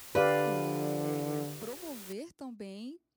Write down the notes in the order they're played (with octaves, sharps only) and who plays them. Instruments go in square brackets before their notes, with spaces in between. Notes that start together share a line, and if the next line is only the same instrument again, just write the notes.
[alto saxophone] D3 [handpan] G4 D5 F5 [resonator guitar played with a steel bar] B4